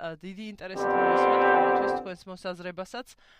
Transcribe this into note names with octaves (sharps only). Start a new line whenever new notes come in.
F2 D3 B3 C4 G4